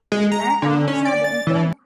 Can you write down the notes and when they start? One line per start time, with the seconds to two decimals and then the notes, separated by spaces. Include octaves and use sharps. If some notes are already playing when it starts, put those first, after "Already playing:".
0.12 G#3
0.32 A#5
0.62 D3
0.88 C#4
1.05 D5
1.24 A6
1.47 E3